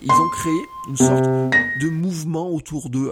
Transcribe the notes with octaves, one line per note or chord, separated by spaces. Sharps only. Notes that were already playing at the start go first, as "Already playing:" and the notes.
C6
C3
A#6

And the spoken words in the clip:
Ils ont créé une sorte de mouvements autour d'eux.